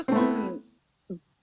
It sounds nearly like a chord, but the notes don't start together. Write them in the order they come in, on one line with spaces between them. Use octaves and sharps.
C4 A3 B3 E4